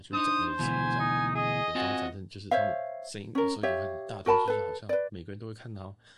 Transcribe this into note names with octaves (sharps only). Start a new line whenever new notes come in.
D4 D#4 C5 D#6
D2 B2 E3 G#5
D#4
G#4 D#5
C4 F4 F#4 G#5
C5 C#5 E5 F5
C#4 A#4
G4 C#5 E5 F5
F#4 A#4 A5 B5
A4 B4
B4 D5